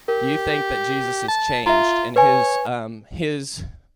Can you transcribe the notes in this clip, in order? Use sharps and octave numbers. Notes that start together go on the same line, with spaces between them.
G4 A#4
A5
F4 E5 A#5
B4 C#5 G#5